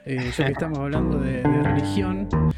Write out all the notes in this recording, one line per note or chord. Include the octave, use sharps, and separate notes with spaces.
B1
D3
G2
D#2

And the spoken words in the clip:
Eh, ya que estamos hablando de, religión,